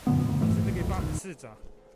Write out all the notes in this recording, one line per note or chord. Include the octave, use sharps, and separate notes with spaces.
F#2 A#2 D3 B3
D2
F#1 G#2 E3 A3
A#1
B1 F2
E1 D#2